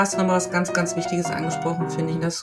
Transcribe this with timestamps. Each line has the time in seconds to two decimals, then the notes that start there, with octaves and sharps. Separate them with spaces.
0.12 A#2 F#3 E5
0.30 D#5
0.50 D5
0.68 A#2 F#3 D#5
0.87 E5
0.97 F#5
1.05 F5
1.25 C3 D#3 G3 F5
1.43 F#5
1.52 F5
1.61 F#5
1.80 C3 D#3 G3